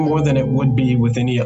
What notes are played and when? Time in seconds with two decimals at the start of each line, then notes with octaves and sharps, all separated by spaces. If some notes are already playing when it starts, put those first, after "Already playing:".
Already playing: D3 G5
0.10 D2
0.29 A3
0.47 D2